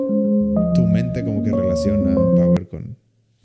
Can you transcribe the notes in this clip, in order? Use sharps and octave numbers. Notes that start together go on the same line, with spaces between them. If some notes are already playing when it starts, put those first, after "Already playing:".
Already playing: C#4 C5
G#3
G#3
D#2
F3 D#5
F3
C2
C2
C#4
A#3
D#2 C#5
D#2
G#3
C4
F3 C5
F3